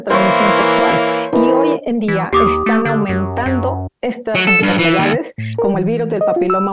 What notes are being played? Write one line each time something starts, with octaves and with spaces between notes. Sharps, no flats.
E3 A#3 C5 C#5
E3 A#4 D#5
E3
D#2 G4 D6 D#6
A3
D3
F#2
F#2
F#3
A4
G2
E3
D#2
A2
A#4
E3
D#5
F4
E6